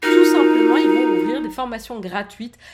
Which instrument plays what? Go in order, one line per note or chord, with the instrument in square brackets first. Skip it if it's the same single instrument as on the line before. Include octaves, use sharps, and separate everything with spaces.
[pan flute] D#4 [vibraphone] F4 F#4 A#4